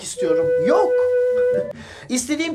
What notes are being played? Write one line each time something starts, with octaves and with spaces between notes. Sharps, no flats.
B4
D5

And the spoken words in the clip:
istiyorum. Yok. istediğim